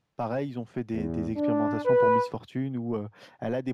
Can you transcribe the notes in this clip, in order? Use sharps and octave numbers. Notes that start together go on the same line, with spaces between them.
E2
D4
B4